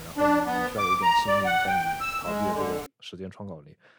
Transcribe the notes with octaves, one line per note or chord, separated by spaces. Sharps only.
D4
B3
D6
A#5
D5
F#5
G5
E6
G#3
D3